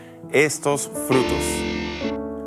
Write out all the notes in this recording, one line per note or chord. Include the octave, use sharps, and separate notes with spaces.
F1 D4 F4 A4 A#5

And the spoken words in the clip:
estos frutos.